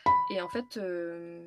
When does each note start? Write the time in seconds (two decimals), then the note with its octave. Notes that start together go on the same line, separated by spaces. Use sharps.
0.06 B5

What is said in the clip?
Et en fait,